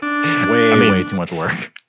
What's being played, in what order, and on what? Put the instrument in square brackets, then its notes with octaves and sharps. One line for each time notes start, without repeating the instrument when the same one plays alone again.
[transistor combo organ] D4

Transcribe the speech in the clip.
Way, I mean- way too much work.